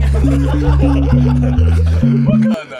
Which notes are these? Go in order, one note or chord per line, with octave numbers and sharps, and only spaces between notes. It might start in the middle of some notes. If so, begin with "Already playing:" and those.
Already playing: C#2
C#3 C#4
D4
C#2
C#4
C#3 B3
E2
C#3 A#3
G#3
A3